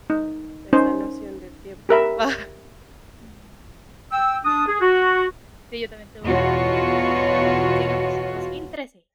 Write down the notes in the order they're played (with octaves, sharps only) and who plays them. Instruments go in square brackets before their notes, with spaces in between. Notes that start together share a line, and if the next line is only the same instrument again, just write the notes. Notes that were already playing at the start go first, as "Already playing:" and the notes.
[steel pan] D#4
C#4 D#4 C5
G4 A#4 E5 B5
[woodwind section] G5 E6
D4 D#6
G#4
F#4
[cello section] E2 B2 F4 F#4 C#5